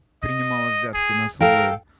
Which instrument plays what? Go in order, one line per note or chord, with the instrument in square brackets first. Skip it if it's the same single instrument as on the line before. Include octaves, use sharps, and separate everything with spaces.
[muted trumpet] D#5
G#4
[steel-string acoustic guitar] A4 F5 G5 [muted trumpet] A#4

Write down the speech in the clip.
принимала взятки на свой